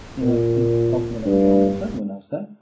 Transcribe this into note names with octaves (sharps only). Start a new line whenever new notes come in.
A#2
G2